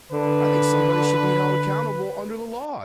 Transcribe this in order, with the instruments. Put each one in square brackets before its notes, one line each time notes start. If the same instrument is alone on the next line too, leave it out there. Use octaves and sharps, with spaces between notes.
[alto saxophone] D3 [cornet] B4